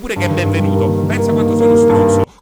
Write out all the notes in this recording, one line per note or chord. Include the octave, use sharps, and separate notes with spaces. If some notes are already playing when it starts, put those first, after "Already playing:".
G2
D#3
G2
G3
A#3
D#3
D#3
A#3
D#3
A#3
A#3
A#3
G2